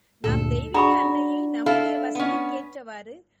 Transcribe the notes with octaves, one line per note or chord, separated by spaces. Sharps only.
D2 G2 A#2 A4
D4 F#4 G#4 A#5 B5 C#6
D4
E4 A4 F5
B3 C#4